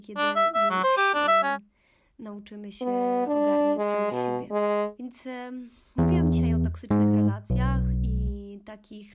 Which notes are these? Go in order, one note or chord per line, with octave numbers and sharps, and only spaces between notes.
D4
E5
E5
F#3
C5
G4
D4
E5
C#4
B3
D4
G#3
B2
G#3
E2
G#2
B1